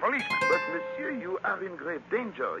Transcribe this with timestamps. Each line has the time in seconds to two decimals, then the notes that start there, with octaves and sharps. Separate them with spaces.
0.19 G#5
0.30 C6
0.41 C5
0.52 A5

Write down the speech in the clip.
policemen. But, monsieur, you are in grave danger.